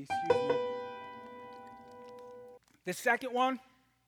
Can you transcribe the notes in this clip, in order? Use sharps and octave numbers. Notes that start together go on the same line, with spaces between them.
G5
B4
B4